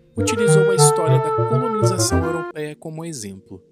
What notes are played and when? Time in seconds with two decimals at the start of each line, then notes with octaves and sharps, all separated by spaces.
0.18 G2 A#4
0.26 A4
0.35 A#4
0.48 D#3
0.78 D3 A4
1.07 C3
1.38 A#2
1.52 C3
1.82 A#2
1.96 A2 F4
2.09 F2 G4
2.21 F4